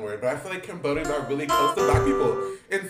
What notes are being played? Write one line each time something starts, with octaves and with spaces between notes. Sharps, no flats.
F4
E4 F4 A#4 C6
G2 B3 G4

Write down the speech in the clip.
word. But I feel like Cambodians are really close to black people in